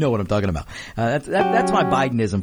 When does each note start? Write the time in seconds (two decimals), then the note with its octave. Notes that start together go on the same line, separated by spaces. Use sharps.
1.39 F#3 C#4 F#4 G4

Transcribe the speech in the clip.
know what I'm talking about. Uh, that, that, that's my Bidenism